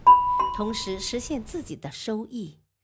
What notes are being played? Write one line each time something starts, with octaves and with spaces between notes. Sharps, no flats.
B5
C6